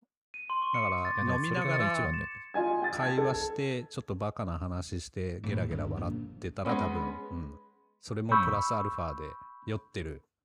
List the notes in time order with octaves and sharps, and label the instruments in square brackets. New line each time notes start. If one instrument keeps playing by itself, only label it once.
[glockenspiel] D#7
C6
C#6
C#7
D6
A6
A6
G#6
C#7
A6
C#7
E7
[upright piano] F4 D#5 G#5 G#6
G5 A6
A5 G#6
A4
[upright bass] A2 D#3
G1
A#1 D3
[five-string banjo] G#3 B3 C#4 [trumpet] B5
[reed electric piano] B5 C#6 E6 G6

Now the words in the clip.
だから、飲みながら会話して、ちょっとバカな話して、ゲラゲラ笑ってたら多分、うん。それもプラスアルファで酔ってる